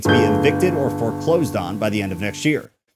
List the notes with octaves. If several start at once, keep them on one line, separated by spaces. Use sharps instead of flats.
G1 A3 G#4 G6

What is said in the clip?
to be evicted or foreclosed on by the end of next year